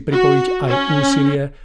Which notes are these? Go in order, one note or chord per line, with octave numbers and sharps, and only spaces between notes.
F#4
C#4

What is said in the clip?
pripojiť aj úsilie